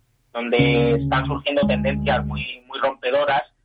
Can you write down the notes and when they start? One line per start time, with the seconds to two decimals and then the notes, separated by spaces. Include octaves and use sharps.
0.59 D2 C#3 C#4
1.62 D2 G#3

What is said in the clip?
donde están surgiendo tendencias muy, muy rompedoras